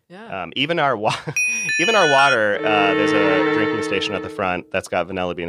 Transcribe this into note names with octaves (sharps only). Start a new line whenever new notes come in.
D#7
A6
F#7
F#6
F6
D#3 A4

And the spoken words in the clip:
Yeah. Um, even our wa- even our water, uh, there's a drinking station at the front that's got vanilla bean